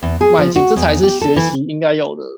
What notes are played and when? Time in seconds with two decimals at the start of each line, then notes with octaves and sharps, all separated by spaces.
0.03 E2
0.21 G#4
0.38 F3
0.56 F#4
0.76 E2
1.03 G4
1.21 A4
1.36 E3